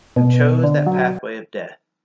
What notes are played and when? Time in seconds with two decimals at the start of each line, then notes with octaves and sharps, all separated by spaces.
0.16 B2
0.64 D3
0.86 F#3